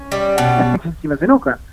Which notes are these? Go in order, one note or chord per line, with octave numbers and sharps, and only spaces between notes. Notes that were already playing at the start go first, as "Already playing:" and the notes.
Already playing: C#4
G3
B2